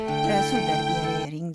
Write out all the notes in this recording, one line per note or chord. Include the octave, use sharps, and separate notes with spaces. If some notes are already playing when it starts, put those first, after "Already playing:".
Already playing: A3 A4
D3 G5
E4
A4
A3
D3
E4
A4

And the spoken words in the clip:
eh, Solberg-regjering.